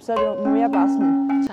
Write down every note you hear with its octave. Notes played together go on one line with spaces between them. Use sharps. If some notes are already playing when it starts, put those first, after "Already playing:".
C#5 C6
C#4
C#4 A#5
C#4
C#4 G#5